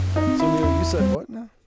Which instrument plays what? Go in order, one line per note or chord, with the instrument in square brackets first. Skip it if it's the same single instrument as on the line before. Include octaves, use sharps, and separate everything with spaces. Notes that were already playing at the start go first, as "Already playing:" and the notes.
Already playing: [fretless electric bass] F#2
[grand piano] D#4
[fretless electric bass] C4
[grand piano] E4
[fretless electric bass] E2 [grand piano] E4
[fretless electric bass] G3 [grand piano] C4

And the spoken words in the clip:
So Neal, you said what now?